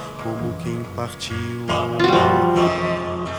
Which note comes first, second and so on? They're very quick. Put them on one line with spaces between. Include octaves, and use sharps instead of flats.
F4 F#4 G3 F3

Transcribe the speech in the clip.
como quem partiu ou morreu.